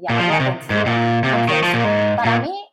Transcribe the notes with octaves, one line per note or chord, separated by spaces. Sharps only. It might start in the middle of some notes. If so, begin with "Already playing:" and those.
A#2
F3
D#3
C3
G#2
A#2
C3
A#2
D#3
F3
A#2
G#2
A#2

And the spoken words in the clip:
Llamar la atención. Entonces, para mí